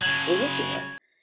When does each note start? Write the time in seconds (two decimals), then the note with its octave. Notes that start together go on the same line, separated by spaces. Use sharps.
0.02 C#3 F#3 G#6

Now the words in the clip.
we're working with.